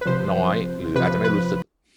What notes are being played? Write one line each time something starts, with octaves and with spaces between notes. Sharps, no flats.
B4
C3 F3 C5
C3 F3 B4
B4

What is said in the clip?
น้อย หรืออาจจะไม่รู้สึก